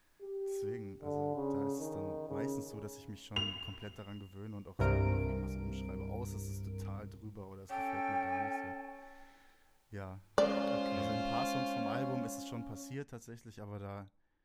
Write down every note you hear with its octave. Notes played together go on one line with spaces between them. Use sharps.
G4
D3
C#3
D#3
C#3
F7
C2 G2 C3 A#4 D7
C#4 A4 G5
G#3 C#4 F4 C5 D5